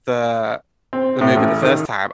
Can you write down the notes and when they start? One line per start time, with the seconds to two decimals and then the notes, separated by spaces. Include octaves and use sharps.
0.93 C4
1.21 A2
1.36 A1
1.63 D#3